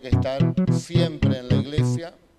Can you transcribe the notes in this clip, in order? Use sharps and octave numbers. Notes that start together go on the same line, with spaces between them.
F#2 B2
B2 E3
F#3
B2 E3
B2 E3
G#2 C#3
G#2 C#3
B2